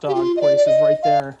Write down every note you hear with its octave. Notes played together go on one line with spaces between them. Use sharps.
G4
F4
D#5
D5
D5
D#5
F5